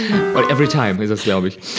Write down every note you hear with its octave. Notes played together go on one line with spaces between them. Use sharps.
F#2 G4
B3 C6 C#6
D#4